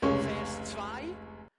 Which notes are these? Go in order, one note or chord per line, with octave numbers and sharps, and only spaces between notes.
F1 C#2 C#4 C#6